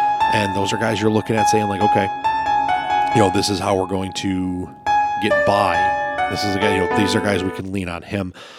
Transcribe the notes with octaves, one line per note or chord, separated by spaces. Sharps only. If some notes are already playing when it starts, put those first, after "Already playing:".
Already playing: G#5
A5
G#5
G#5
A5
G#5
F#5
G#5
G#5
G#5
D5
G#5
F#5
A4
B3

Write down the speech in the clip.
and those are guys you're looking at saying like, okay, you know, this is how we're going to get by. This is a guy, you know, these are guys we can lean on him